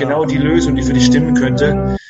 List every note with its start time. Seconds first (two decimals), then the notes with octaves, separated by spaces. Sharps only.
0.22 C2 B2 C4
0.86 B3
1.18 B3
1.50 C2 B2 G3